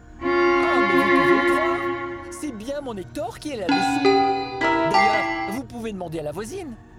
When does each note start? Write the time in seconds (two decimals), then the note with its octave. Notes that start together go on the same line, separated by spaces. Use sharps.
0.23 C#4 F4
3.69 C#4 B4 F#5 G5
4.05 G4 G5
4.61 E4 A#4 E5
4.94 G4 A5 C7
5.13 E4